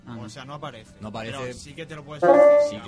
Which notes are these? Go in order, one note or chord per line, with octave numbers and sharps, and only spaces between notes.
F3
C#4
D4